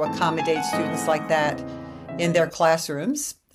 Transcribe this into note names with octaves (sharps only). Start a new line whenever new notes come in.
G#2 E3 A3 C4 A5
A5
G#5
F#5
G#2 E3 A3 C4 D#5
E2 C#3 E3 C4
E2 C#3 E3 C4 E5
D#5